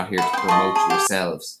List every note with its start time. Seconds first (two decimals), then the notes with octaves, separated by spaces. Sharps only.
0.18 F#4 E5 B5
0.33 G5 C6 D#6
0.48 F4 D#5 A5 C6 C#6
0.76 G#4 A5
0.90 G4 C#5 F#5